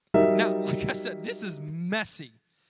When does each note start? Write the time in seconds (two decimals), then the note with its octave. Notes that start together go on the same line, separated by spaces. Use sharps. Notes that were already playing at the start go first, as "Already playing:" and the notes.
0.14 F#3 G3 D#4 A#4 E5